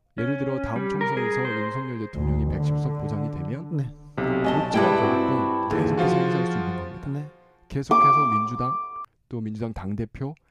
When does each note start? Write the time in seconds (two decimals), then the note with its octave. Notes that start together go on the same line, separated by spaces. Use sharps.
0.18 C#4
0.76 G3
1.01 A#4
1.17 G#4
1.45 C5
2.14 D2
2.52 D3
4.17 B1 C3
4.44 C#4 D#5 A5
4.74 G2 G3 G#3 E4 G5
5.01 C4 F#4
5.70 D#2 D3 E3 G#4
5.97 F3 F4 F#4
7.91 D6